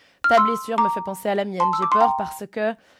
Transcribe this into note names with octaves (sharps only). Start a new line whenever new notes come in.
F6
C6 E6
A#5 D6
A5 C6
E6
D6
C6
G5 A#5